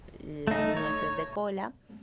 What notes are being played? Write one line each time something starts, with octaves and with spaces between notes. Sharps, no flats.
A3 D#4
C#5